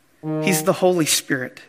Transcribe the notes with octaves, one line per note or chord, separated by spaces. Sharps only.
D#3